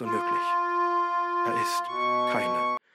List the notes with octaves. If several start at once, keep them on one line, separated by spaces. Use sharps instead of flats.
F4
B2 C#6